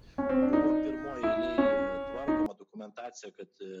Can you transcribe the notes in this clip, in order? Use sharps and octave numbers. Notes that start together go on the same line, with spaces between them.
C#4
C4
D4
D#4
E4
C#4
D#4